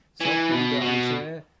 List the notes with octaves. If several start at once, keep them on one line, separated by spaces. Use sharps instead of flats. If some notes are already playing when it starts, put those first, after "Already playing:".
E3
B2
B2